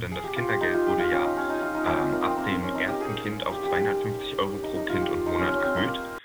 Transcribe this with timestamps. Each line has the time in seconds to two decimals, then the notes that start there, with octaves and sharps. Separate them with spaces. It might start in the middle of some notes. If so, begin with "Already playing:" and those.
0.12 G#4
0.24 G4
0.36 F4
0.49 G4
0.61 D#4
0.73 F4
0.86 G4
0.99 F4
1.12 C#4
1.25 D#4
1.37 C#4
1.50 D#4
1.62 F4
1.74 D#4
1.87 C#4
1.99 C4
2.12 A#3
2.25 C4
2.37 A#3
2.50 C4
2.63 C#4
2.75 D#4
2.88 G4
3.00 G#4
3.51 G4
3.63 G4
3.75 G4
4.63 D#4
4.76 D#4
4.89 F4
5.01 G4
5.26 D#4
5.39 C#4
5.52 C#4
5.64 C4
5.76 A#3